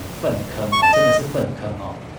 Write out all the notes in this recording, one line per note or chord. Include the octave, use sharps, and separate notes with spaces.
C#6
A5
D#5